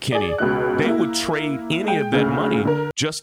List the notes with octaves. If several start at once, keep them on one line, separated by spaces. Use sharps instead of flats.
G#4 D5
C#2 B2 F#6
A#3 E4
G#3 G5
D2 C#3
D3 A#4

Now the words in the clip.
Kenny. They would trade any of that money just